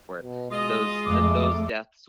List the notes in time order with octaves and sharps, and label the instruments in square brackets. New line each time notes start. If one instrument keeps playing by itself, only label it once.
[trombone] B2
[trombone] G#3 [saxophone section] F4 D#5 [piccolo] D#6
[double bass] F2 A3 [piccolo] D6